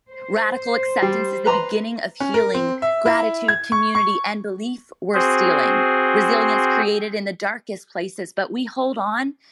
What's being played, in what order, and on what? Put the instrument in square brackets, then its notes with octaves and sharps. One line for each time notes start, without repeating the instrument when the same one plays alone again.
[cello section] C5
[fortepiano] G3
B4 A#5 C6
[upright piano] C#4
A#4
C4
E5
E4
G#6
C#6
C#6
[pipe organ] C4 F#4 G#4 C5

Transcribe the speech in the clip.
Radical acceptance is the beginning of healing. Gratitude, community, and belief we're stealing. Resilience created in the darkest places, but we hold on